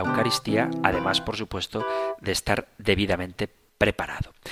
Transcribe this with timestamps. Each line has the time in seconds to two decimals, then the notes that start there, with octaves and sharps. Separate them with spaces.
0.04 B2 D3 D4 G4 C5
0.48 C3 E3
0.92 F4 B4 E5 G5
1.80 E4 G4 B4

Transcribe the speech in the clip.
Eucaristía, además, por supuesto, de estar debidamente preparado.